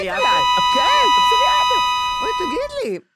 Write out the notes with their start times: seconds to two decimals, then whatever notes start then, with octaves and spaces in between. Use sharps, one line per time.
0.15 B5 D#6